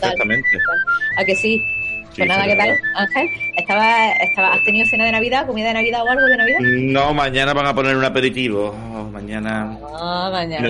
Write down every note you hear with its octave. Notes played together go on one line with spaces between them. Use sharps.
D7
B6
B6
A6
F6
G6
F6
A6
B6
C7
E7
C7
D7
D7
C7
B6
A6
A6
B6
E7
D7
D7
E7
D7
D7
D7
C7
D7
E7
D7
A6
G6
A6
A6
B6
A6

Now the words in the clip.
perfectamente. ¿A que sí? Sí, pues nada, ¿qué tal. Ángel? ¿Estaba, estaba, ¿Has tenido cena de Navidad, comida de Navidad o algo de Navidad? No, mañana van a poner un aperitivo. Oh, mañana Ah, mañana.